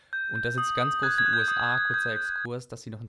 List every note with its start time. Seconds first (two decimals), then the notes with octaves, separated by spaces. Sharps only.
0.13 G6
0.35 G6
0.58 D#6
0.81 D#6
1.03 F#6 G#6
1.18 G#6
1.26 F#6
1.33 G6
1.48 D#6
1.71 D#6
1.94 G6
2.16 G6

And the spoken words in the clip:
Und das ist jetzt ganz groß in den USA, kurzer Exkurs, dass sie noch ein